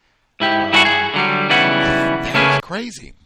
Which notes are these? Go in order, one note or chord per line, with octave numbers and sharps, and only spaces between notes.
G#2 E4 G4
G3 E4 F#4 G#4 A4 F#5
G#4
D3 F#3 G3
B1 C#3 E3 G3 E4 F#5
C#3 A3 A#3 C#4 G#4 B4